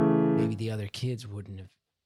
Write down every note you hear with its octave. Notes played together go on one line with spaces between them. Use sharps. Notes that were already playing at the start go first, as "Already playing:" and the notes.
Already playing: C#3 E3 A3